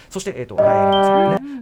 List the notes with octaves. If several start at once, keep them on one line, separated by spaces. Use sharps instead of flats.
G3 D#5
G7